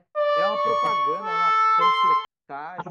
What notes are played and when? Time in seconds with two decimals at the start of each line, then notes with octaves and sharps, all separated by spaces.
0.17 D5
0.55 C#6
1.22 A4
1.81 C6